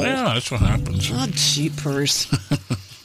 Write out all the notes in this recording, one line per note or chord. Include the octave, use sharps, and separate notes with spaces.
B2 D3